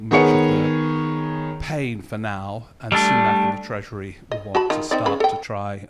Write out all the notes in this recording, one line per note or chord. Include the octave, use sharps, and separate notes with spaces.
D#3 B3 G#4 C#5 C#7
G3 A3 D4
D#5
F#4 A5 B5
D#3 F4
C4 D#4 D5
C#3 B4 B5
A4 G5